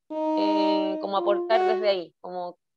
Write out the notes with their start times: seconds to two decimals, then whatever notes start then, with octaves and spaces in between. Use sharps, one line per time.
0.11 D#4
1.16 F4
1.51 F#4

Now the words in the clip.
eh, como aportar desde ahí, como